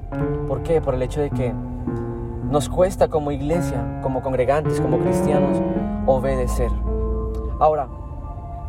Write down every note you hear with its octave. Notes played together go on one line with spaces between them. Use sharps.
C#3
D3
B2
A#2
B2
C#3
D3
D#3
F3
F#3
G3
F#3
E3
G#3
A3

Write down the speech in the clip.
¿Por qué? Por el hecho de que nos cuesta como iglesia, como congregantes, como cristianos, obedecer. Ahora,